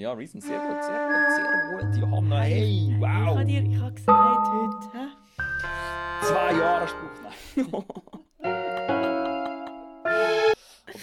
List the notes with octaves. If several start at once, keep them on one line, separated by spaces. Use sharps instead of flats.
D4
G#6
G#2
G#3 B4 A5 D#6
C#2 F3 G6
F3 E5
D#4 G#4 D5 D#5
D4 G4 A#4
F#3 A#4 F5
C#4 E4 F#5
F4 A4 E5 G#5 F6 A6